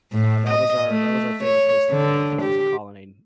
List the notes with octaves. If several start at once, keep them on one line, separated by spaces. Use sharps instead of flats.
A2
D#5
A3
C#5
D3
G4